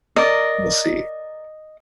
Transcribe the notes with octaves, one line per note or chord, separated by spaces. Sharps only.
A#4 D5 D#5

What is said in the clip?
We'll see.